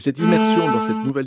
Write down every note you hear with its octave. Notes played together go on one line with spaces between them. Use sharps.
A3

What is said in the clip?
cette immersion dans cette nouvelle